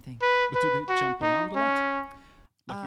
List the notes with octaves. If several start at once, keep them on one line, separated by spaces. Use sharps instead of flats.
B4
B4
F#4
D#4
C#4